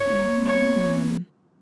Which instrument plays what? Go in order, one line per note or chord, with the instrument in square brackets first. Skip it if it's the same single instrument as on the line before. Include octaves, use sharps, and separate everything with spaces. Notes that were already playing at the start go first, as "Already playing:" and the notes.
Already playing: [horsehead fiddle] C#5
[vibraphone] A#3
C4
[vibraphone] B3 [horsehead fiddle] C#5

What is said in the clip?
Mm-hmm. Um,